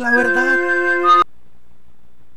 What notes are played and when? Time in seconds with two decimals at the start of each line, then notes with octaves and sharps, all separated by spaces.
0.06 G#6
0.14 F4 C5 G6
1.03 D#6